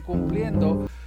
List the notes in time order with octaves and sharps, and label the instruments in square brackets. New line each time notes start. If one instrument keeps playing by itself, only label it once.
[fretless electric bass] F2 [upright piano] D#3
[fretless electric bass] G2 [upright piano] G3 D4 G#4 C5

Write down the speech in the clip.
cumpliendo